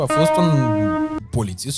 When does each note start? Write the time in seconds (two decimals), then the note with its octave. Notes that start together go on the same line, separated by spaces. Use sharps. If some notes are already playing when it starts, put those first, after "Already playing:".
0.10 D#4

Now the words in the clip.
a fost un polițist